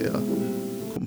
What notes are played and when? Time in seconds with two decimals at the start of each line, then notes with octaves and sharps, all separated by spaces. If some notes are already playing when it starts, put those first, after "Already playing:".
Already playing: B2 G#3 C4 E4
0.28 A#2 G3 C4 E4
0.80 A3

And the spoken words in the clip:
jag kom